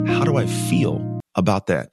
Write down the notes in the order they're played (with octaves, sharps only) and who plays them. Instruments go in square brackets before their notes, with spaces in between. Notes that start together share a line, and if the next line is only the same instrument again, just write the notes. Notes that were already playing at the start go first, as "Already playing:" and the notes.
Already playing: [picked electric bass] A#2 F3 G#3 C#4 [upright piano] D#4
[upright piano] F4